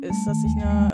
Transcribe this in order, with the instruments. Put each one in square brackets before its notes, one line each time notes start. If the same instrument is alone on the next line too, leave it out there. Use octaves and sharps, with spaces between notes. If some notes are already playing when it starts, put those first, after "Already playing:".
Already playing: [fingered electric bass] C#4
[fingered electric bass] G3 [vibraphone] A3
[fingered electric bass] D#3
[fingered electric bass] D#2 [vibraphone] G#3
[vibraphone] G3
[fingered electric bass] D#2
[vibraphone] G#3